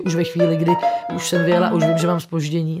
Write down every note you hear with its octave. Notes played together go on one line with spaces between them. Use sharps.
B4
D5
A#5
F5
E3
C#5
A3
E5
A4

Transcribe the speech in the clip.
už ve chvíli, kdy už jsem vyjela a už vím, že mám spoždění.